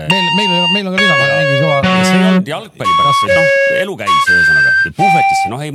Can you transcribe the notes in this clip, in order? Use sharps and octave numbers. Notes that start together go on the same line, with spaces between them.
A#5
C#5
F#3
C#6
C#5
C#6
G6
G5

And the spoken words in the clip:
meil, meil, meil on ka linna vahel mingi kõva. ja see ei olnud jalgpalli pärast, vaid noh, elu käis ühesõnaga ja puhvetisse noh, ei